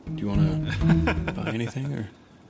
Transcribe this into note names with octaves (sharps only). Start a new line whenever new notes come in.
D#3
D#3
G1
E3
D#2
F#3